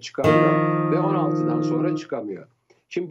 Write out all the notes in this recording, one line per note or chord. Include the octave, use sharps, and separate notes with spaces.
D#3 F3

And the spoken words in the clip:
çıkamıyor ve 16'dan sonra çıkamıyor. Şimdi